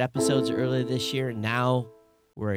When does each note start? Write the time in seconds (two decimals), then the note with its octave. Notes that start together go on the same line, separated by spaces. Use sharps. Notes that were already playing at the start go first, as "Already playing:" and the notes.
0.15 C4 E4 A4